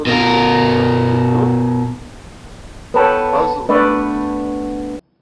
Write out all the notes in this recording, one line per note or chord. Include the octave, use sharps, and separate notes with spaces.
B2 A#4
B3 A4 B4 C#5 G5
A3 B3 D4 B4 D5